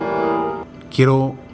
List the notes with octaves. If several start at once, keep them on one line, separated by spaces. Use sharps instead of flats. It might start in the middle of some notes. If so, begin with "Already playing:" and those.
Already playing: A2 E3 G3 A#3
G#4 A#4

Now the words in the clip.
quiero